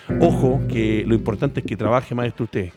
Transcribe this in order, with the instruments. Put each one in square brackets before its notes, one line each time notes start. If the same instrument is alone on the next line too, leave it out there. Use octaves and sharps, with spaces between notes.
[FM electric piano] A1 B2 F3 G3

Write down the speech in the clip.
Ojo, que lo importante es que trabaje, maestro, usted.